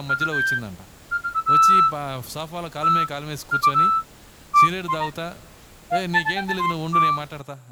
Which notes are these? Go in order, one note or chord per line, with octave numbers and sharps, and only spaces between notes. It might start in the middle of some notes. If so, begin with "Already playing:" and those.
F6
F6
G6
F6
F6
E6
E6
E6
F6
D6
E6
D6
C6
A#5
F5
A5
A5
G5
A5
C6
D6